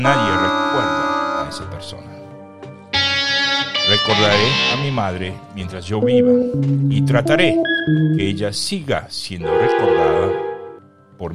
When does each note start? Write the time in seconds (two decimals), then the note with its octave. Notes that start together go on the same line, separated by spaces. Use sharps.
0.04 C#4 D4 E4 D#6
2.94 C#4
3.76 D5
4.10 E3
4.32 C2 C5
6.02 B3
6.54 C#3
7.25 E4
7.65 G#6
7.87 D#3
9.43 F4 G4 G#4 A#4 B4 G#5